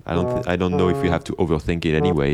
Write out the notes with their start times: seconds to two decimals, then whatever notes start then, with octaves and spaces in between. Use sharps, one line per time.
0.14 C#3
0.20 B2
0.71 D3
0.79 C#3
1.97 D3